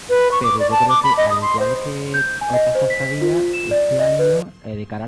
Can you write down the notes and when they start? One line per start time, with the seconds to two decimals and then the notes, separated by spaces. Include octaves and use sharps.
0.10 B4
0.31 C#6
0.43 D6
0.59 D5
0.71 A5
0.89 D6
1.03 B5
1.17 D#5
1.30 D#6
1.42 C6
1.59 C5
2.14 G6
2.41 G#5
2.53 D#5
2.75 C5
2.90 B6
3.21 F4
3.53 E7
3.71 D5
3.99 D#5
4.19 B4